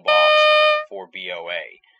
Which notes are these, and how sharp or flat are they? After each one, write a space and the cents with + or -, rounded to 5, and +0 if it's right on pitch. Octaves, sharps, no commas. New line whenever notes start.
D#5 -35